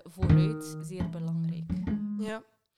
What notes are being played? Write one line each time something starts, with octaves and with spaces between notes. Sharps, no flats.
D3
D#3
E3
F#3
G#3